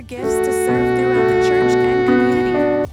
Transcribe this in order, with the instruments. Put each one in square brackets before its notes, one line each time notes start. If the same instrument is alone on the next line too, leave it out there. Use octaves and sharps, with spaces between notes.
[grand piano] A3 [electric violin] F#4
[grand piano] B2
A3
B2
B3
D4